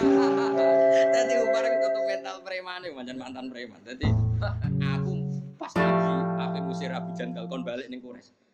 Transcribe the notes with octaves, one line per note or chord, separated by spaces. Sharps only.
C#4 G4
C5 E5
E1 A2
C#3 F#3
A2 F3 G3 A3 D5